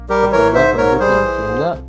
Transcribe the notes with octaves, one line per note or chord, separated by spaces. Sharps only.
G3 G4 A#4
E3 A#4 C#5
G#2 C5 E5
G#2 A#4 C#5
G3 G#4 C5
E3
G#2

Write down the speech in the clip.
pertumbuhan penduduknya sehingga